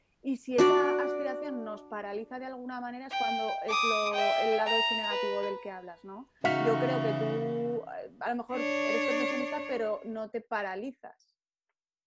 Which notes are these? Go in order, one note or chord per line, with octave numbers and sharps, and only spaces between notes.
D4 F#4 D5
G5
D6 D#6
E5 G5
A#5
B4
C#3 E3 D#4 F#4 E5 F5
D4 C#5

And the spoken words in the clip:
Y si esa aspiración nos paraliza de alguna manera es cuando es lo, el lado ese negativo del que hablas, ¿no? Yo creo que tú eh, a lo mejor eres perfeccionista, pero no te paralizas.